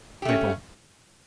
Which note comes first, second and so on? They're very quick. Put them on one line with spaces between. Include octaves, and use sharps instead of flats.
G4 A3 C#4